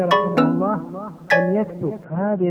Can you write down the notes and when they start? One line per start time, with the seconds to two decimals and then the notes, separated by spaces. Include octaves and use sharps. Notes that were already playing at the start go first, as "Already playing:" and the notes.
0.11 G#4 D5 B5 C#6 A6
0.37 B3 C#4 B4 E6
1.30 C#5 D5 G#5 G#6 A6 B6